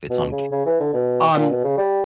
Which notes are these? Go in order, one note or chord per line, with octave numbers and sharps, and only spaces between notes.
B2
C#3
C#3
E3
D3
B2
A#2
B2
C#3
G3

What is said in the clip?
It's uncanny. Um,